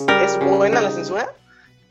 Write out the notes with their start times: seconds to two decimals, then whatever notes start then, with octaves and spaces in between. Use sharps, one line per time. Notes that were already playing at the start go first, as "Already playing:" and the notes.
Already playing: C#3
0.08 G3 A#4
0.41 C#3
0.73 D#4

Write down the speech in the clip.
¿Es buena la censura?